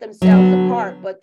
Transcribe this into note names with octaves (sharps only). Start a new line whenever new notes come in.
D3 F#3 B3